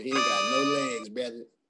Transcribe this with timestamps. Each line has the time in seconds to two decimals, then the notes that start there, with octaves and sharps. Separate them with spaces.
0.12 D5 D#6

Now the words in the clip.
He ain't got no legs, brother.